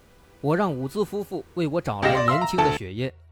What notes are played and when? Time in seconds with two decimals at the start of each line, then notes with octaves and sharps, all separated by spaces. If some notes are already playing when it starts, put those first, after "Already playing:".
2.02 C#2 G4 D#5 F5 A#6 E7
2.15 D5 C6
2.28 E5 F5 C6 E6
2.41 A#5
2.58 D2 A4 A5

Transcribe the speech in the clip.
：“我让伍兹夫妇为我找来年轻的血液，